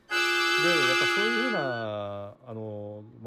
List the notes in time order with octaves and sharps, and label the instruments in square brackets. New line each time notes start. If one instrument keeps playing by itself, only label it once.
[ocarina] F4 [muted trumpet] G#4 [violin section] D6 E6 G6 [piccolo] F#6